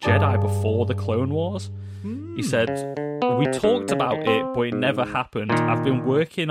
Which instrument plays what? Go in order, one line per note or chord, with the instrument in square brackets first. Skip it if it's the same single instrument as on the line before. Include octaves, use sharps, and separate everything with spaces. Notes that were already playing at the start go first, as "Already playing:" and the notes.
[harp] G2 G#4 D5 A5
[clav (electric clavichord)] C#3
D3
B3
C3
G2
C#3
D#3
C4
G#2
A#2 D#3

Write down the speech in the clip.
Jedi before the Clone Wars. He said, We talked about it, but it never happened. I've been working